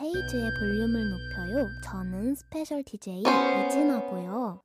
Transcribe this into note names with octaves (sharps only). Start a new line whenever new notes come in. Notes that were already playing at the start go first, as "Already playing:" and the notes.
B1 G6
B3 C#4 C5